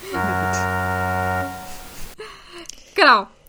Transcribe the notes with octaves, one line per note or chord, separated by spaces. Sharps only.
F#2 F#3 A#4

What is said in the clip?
Ja, gut. Genau.